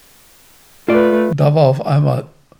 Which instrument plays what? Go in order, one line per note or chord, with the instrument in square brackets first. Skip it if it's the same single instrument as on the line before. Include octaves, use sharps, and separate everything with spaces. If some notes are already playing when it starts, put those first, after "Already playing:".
[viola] A3 B4 [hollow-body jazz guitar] F4 D5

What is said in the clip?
Und da war auf einmal,